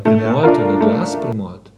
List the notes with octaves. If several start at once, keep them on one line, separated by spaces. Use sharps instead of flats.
A3
D4 F4 A#4
A3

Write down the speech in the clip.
Premolt jo, na glas premolt.